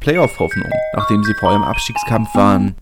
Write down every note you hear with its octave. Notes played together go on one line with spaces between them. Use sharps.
C#7
G6
D#5
C#6
G6
A#5
D#7
G#5
B3